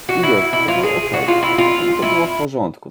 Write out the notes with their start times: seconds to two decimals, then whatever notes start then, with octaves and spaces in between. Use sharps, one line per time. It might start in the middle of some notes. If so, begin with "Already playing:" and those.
0.09 F#4
0.23 E4
0.53 E4
0.68 F4
0.83 G#4
1.14 F#4
1.28 F4
1.43 E4
1.58 F4
2.02 E4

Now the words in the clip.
Igor, to było ok. To, to było w porządku.